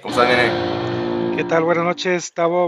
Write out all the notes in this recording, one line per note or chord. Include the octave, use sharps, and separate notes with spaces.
D4 F4 C5 F#5